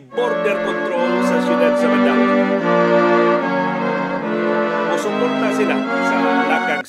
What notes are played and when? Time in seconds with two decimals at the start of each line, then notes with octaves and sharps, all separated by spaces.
0.13 F3 A3 D4 C#5
0.54 C#5
0.95 F#3 B3 D4 C5
1.36 D5
1.77 G3 B3 D4
2.59 F3 A#3 D4 D5
3.41 D#3 F#3 A#3 C#4 C#5
3.81 C5
4.22 F3 A3 D4 B4
4.64 B4
5.04 D#3 G#3 C4 E5
5.86 F#3 A#3 C#4 F5
6.26 F#5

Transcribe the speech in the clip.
border control sa siyudad sa Mandawi. Mosuporta sila sa lakang